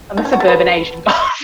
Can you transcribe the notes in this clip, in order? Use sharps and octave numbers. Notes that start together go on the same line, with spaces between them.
D#4
C#4
F#4
A3
B4